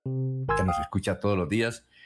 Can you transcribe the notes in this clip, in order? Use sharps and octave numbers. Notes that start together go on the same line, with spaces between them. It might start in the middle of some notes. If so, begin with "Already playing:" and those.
C3
G#1 A#4 G#5 C6 E6 G#6
F5 G5 D#6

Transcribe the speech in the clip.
que nos escucha todos los días.